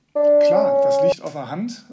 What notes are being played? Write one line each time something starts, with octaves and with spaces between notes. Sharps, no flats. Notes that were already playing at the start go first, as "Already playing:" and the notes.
D4
C#4